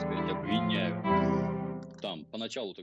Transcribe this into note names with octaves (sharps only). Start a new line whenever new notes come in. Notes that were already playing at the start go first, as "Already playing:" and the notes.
Already playing: E2 D3 G3
E4
A2 F3 F4
E2 C3 G3 E4